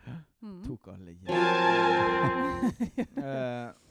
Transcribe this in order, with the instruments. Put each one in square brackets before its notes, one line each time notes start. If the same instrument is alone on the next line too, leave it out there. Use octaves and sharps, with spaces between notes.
[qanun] F3 F#3 [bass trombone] C4 [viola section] A#4 G#5 A5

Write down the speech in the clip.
Mm. Tok alle, yes. Um, uh,